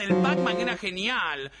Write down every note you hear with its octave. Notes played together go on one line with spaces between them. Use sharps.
F3 F#3
F3